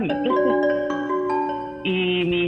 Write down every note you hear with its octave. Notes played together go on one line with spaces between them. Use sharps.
D4 C#5
F#4
D5
D4
D5
C#5
D4 C#6
F#4
D4 A5
C#5